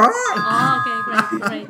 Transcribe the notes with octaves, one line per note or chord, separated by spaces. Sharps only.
C6
D#6
G#6
G#6
D#6